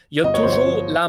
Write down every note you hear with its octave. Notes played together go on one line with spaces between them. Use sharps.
G1 D#5
C#5
G1 C5
C#5
F3